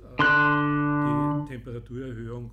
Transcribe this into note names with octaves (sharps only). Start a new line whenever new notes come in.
D3 C6 F#6